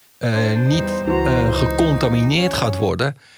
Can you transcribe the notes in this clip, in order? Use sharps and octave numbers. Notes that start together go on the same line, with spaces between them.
D4 C5
E2 G3 D#4
C#2 E3 F#4 A#5
D#4
C#4